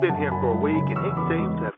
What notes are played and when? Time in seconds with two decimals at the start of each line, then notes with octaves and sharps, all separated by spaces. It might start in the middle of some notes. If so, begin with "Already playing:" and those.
Already playing: C#3 E5 G#5
0.09 F#2 F#5 A5
0.31 F#2 G#5 B5
0.53 G#3
0.74 C#3 G#5 B5
0.96 E2 C#6 E6
1.17 E2 B5 D6
1.39 G#3